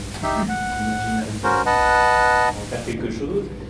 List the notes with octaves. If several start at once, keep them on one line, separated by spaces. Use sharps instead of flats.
D#4 G4 E5
F#5
C#4 F#4 A#4 C5
B4 D#5 F#5 A5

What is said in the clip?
on imagine arriver à en, faire quelque chose.